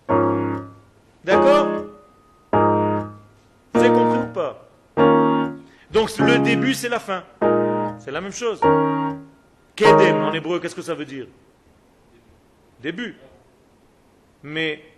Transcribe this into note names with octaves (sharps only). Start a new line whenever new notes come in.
G#2 F3 C#4 A#4 C#5
F3 G#3 D#4 G#4 C#5
G#2 F3 G#3 D#4 A#4
A#2 A#3 D#4
D#3 A#3 C#4 F4
C#3 F3 G#3
A#2 G#3 D#4 A#4
D#3 C#4 A#4
D#3 G#3 D#4 A#4 C#5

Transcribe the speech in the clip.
D'accord? Vous avez compris ou pas? Donc le début, c'est la fin. C'est la même chose. Kedem, en hébreu, qu'est-ce que ça veut dire? Début. Mais